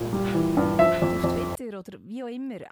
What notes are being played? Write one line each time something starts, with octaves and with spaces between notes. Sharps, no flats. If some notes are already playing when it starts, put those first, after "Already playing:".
Already playing: A#2
G3
E3
G2
F3 E5
F2
F2